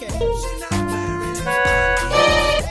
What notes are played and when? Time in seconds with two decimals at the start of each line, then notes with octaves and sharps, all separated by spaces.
0.21 A#4
0.71 G2 F4
1.46 B4 C#5 F#5
2.13 G#2 F3 F#3 D5 D#5